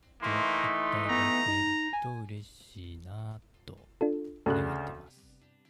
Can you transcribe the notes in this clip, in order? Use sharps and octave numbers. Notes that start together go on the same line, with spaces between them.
E3 A3 A#3 D#4 C6
B3 A#5
D#4
G#5
D4 F4 A4
D2 C#3 A4 F#6